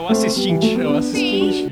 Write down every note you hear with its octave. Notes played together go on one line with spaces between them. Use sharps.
A3 C4
G3 B3
E3 G3
F#3 A3
G3 B3
B3 D4
B3 D4
G4
D4 F#4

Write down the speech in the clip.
o assistente. É o assistente.